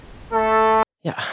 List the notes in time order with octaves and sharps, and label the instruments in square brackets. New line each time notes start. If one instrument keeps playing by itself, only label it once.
[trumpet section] A3 A4